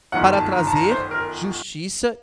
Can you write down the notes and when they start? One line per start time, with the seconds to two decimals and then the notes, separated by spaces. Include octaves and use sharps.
0.12 G1 F#2 D#3 F#3 F#5
0.33 A5
0.53 A#5
0.67 A5
0.72 A#5
0.91 C5
1.11 A#4